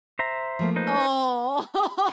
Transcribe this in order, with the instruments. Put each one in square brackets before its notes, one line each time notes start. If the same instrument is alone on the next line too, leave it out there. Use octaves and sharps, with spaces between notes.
[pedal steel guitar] C5 E5 A#5
[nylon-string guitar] F3 A3 A#3
[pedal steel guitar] D#4 B4 C5